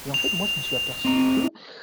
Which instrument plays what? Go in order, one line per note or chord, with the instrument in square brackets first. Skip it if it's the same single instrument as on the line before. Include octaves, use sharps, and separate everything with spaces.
[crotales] F7
[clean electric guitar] C4 D#5 A#5